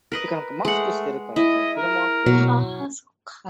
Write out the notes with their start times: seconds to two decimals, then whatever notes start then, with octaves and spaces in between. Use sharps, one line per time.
0.12 A#4 B4 D#5
0.65 G#3 A3 F#5
1.36 E4 D#5
1.77 A#4
2.26 B2 F#3